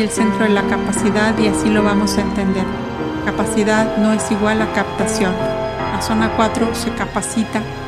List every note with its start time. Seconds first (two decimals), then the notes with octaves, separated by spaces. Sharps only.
0.17 G3
0.57 D#2
0.97 E1
1.37 D#3
1.78 G3
2.17 D#2
2.58 E1
2.98 D#3
3.38 A3
3.77 C3
4.18 F2
4.59 F3
4.99 A3
5.39 C3
5.79 F2
6.19 F3
6.60 A#3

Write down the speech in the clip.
el centro de la capacidad y así lo vamos a entender. Capacidad no es igual a captación. La zona 4 se capacita